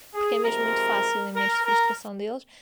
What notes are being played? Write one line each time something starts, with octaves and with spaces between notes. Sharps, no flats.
G#4
C3 F3 G#3 A#4
A#4
A#4